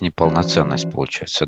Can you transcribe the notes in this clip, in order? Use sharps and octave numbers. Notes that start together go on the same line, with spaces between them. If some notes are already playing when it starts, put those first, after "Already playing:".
E3 F3 C#4 F#4 C5 D5